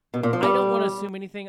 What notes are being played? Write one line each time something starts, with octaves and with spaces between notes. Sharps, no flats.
B2
A#2
F3
G3